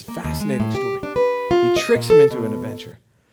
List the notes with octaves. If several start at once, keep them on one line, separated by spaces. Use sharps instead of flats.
A#3
D#2
G#3
A2
G4
D4
B4
F4
D#5
A#2
A4
B2